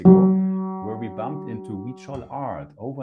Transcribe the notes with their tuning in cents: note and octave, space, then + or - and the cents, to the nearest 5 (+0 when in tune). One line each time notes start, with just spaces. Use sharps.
F#3 +40